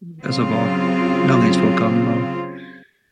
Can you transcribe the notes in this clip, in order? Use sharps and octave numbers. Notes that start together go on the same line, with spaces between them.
C#3 F#3 C4 F4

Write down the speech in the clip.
Altså hva langrennsfolkene og